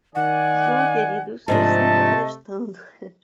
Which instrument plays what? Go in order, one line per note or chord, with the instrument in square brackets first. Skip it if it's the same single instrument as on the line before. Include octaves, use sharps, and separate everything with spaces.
[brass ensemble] D#3 D5 G#5 [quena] F#5
[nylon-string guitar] G#2 F3 D4 [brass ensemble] C3 A3 [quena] D#5 [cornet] A5